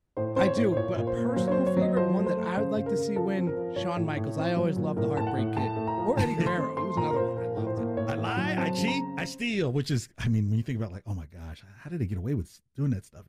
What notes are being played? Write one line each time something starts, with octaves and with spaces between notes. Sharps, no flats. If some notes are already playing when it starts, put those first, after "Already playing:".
A2 C5
C4 C5
C#5
A2
C5
A#2 C#5
A#2
C5
A#3
F#3 C5
C#5
C5
C4
C#5
F#3 D#5
F3 C5
A3
C5
A3
C#3 C5
C#3
A#4
C#3
F3 A4
C4
A#4
F3
F3 C#5
A2
A2
C4
F#3
A#2
A2 A#4
A2 A5
F#5
A2
A2 A5
A3
A#5
F3
D#3 A5
A3
C6
C4
A3 C6
A#2 A#5
A#4
A#2 C5
F3 A#4
A2
C5
A#3
A2 C#5
A2
F#5
F#3
C4 A5
C#3
A#5
C4